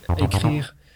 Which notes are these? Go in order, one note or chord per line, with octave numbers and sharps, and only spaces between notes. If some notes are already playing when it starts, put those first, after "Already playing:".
F2
G2
G2
A#2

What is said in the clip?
écrire